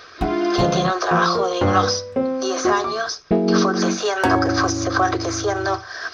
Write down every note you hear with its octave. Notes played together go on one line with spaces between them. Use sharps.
G#3 D4 E4 F4 F#5
C#2 D3 E3 F3 C5 D#5 F5
F3
A#4
G2
B4
C4
F#4
D6
F#3 A#3 E4 G#4
E2 A2 F#3 C#4 E4 C#5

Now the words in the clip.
que tiene un trabajo de unos 10 años, que fue creciendo, que se fue enriqueciendo